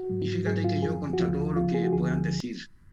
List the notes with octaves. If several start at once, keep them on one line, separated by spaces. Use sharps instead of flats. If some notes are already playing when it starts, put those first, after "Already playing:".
Already playing: F#4
G#2 F#3
G#2 F#3 G#4
F4
F#2 F3 G#4
F#4
D2 C#3 F3 F4
C#2 C#3 F3 F4
G#4
F#4
D2 D3 F3 G#4